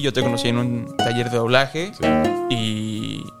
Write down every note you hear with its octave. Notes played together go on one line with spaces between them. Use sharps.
C#4
F#5
D#2
F4